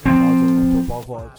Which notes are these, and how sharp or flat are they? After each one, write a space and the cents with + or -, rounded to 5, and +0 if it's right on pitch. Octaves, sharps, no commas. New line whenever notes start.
F3 +0 C4 +0